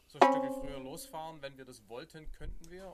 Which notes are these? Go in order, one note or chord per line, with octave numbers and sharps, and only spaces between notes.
C4 C#4 B5